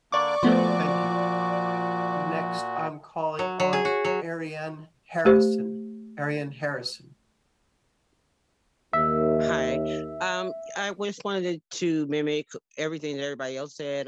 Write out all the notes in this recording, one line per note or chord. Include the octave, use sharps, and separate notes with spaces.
D3 A#3 D4 D5 C#6 D6
A#2 F3 A3 B3 F#4 C5
F#3
F#3
G#4
F#4
F#3
A3 G4 C5
D#2 E5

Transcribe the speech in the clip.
Thank you. Next, I'm calling on Ariane Harrison. Ariane Harrison. Hi. Um, I just wanted to mimic everything that everybody else said.